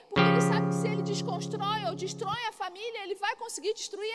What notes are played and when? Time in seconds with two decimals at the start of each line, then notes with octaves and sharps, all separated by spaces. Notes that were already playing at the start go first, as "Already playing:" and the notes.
0.16 C#3 F3 G4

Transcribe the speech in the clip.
Porque ele sabe que se ele desconstrói ou destrói a família, ele vai conseguir destruir